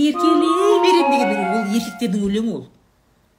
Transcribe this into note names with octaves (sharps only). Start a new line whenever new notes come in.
F4 D#6
C#6
F4
A#5
C#4 G#5
F#5
F#5
F5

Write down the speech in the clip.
Еркелей берем деген өлең. Ол еркектердің өлеңі ол.